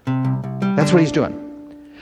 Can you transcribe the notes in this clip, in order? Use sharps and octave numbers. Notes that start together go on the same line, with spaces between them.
C3
C2
C2
G3
D3 D4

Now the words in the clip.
That's what he's doing.